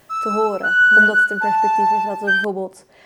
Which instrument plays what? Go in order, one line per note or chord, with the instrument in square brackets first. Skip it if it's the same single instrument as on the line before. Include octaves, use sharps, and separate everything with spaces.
[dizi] E6
F#6
A5
G6